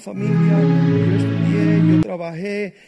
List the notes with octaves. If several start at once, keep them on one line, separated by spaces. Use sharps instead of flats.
C3 E3 G#4
C#4
A2 E3
C#4
A2 E3 D#4